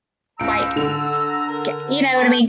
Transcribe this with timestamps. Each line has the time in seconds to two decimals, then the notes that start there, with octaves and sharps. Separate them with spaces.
0.40 C#2 A#5 E6 D7
0.76 D3 F7
1.48 A#4
2.16 A4 G5 C#6